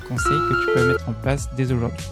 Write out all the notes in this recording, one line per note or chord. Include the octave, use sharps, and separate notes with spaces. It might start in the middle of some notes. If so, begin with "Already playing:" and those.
F6
F4 E6
F6
A4
F6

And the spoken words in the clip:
conseils que tu peux mettre en place dès aujourd'hui.